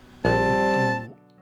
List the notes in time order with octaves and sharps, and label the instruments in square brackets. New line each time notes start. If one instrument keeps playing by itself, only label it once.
[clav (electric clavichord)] A#1 [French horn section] G3 [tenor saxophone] C4 [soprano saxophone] A5